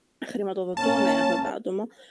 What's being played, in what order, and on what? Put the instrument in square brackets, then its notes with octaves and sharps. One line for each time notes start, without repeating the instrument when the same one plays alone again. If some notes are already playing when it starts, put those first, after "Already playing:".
[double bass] A#3 C#4 [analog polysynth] A5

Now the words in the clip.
χρηματοδοτούν αυτά τα άτομα